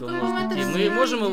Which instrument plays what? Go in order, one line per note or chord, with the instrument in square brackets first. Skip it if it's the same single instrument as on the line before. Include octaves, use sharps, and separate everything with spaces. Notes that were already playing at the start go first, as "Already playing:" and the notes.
[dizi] F4
[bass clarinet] A#3 [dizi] F#4
[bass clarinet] A3
[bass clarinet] G3 [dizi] F4
[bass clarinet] F#3
[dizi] E4
F4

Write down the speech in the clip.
ну, он может мы идти, мы можем видим.